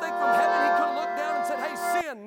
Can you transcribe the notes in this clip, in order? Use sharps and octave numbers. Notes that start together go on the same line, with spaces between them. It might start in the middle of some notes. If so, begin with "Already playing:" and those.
Already playing: G3 A#3 F4
A#4 D5
A4 C5
A#4 D5
F5
C5 E5
D5 F5
D5 F5
D5 F5